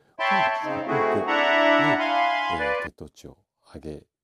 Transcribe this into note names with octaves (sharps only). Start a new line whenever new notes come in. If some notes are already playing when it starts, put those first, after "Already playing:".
C#5 E5 G5 A5 B5 C6
C#3 C4 D#4
A3 C4 E4 F#4 G#4
D4 E4 E5 F#5 A#5
F5 G#5 B5 C6
B4 D5